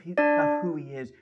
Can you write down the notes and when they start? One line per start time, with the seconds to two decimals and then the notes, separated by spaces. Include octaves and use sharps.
0.18 D4 D5